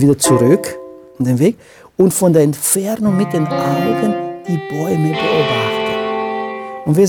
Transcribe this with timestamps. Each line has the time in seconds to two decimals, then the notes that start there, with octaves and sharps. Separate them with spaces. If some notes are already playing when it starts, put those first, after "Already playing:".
0.24 D#4 F#4 C5 E5
3.06 D3 F3
3.50 C4 C#4 F4
4.45 G4
5.15 A3 C4 F#4